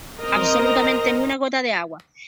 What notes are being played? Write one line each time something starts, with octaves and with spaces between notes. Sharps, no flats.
C4 A#4 C5 D#5 A#5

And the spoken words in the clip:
Absolutamente ni una gota de agua.